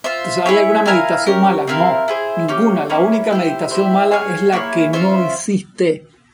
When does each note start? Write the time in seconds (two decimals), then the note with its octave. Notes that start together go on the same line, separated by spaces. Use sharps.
0.04 F4 C5 E5
0.46 E4 G#4 C#5 E5
0.86 E4 A#4 F5 G#5
1.26 C#4 G4 A#4
1.67 C4 E4 A#4 F5
2.08 E4 G#4 C5
2.48 A#3 C#4 G4
2.89 A#3 C#4 E4
3.31 E4 G4 C5
3.71 E4 G4 C5 E5
4.11 G#4 C#5 F5 G#5
4.52 A#3 E4 G#4 C#5
4.93 C#4 F4 C5 E5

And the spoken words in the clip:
Entonces, ¿hay alguna meditación mala? No, ninguna. La única meditación mala es la que no hiciste,